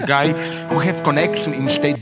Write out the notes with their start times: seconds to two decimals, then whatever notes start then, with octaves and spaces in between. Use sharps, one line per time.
0.24 E3
0.71 E3
1.18 G#3
1.66 D4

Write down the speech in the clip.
guy who have connection in State